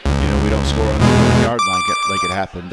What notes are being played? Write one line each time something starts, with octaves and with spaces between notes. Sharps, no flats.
C#2
E2 B2 G#3
D6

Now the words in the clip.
you know we don't score on the one yard line like it, like it happened